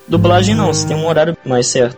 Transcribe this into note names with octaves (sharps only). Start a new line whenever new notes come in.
G#1 G#2
D#3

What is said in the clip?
Dublagem não, você tem um horário mais certo.